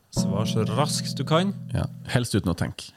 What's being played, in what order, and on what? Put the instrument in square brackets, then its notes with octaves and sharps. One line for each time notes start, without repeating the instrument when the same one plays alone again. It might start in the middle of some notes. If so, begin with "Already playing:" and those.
[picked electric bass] B2 E3 F#3 A3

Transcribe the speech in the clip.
Svar så raskt du kan. Ja. Helst uten å tenke.